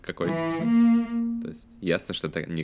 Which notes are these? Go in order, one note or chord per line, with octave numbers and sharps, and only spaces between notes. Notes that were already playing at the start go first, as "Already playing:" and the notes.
E3
A#3